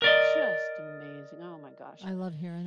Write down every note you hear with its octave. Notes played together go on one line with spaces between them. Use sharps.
A#4 D5 D#5